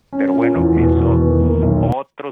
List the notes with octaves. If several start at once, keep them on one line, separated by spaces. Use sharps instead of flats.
C#4
A#2
E2
B2
E2
D#3
A#3
B1